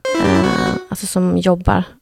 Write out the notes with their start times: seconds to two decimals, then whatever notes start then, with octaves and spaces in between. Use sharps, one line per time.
0.05 C5
0.15 E4
0.24 G4
0.34 E4
0.44 F#4